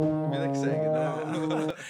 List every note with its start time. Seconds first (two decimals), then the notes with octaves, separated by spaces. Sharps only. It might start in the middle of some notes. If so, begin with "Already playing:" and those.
Already playing: D#3
0.26 C#3
0.66 D#3
1.08 D#3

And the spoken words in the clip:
Vida que segue, né? Ah.